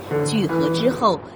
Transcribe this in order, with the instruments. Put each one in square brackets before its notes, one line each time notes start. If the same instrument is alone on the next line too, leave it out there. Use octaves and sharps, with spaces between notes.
[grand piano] D3
E3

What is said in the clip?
聚合之后